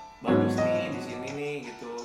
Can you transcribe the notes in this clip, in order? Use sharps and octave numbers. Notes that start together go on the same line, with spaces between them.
G#2 F#3 B3 C#5
D#5